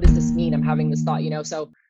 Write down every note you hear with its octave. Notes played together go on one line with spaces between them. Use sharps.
D#3 A#3